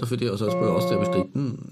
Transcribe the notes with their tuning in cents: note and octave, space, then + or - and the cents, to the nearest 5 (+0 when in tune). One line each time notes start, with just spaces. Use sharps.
F3 +10 C#5 -25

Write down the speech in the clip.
er für die Salzburger Austria bestritten,